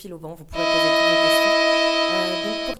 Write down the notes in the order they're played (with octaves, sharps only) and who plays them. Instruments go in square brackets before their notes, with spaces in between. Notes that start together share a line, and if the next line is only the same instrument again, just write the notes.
[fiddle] E4 D#5